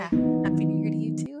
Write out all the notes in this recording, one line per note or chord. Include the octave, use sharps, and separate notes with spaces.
E3 B3 D#4
D#3 F#3 B3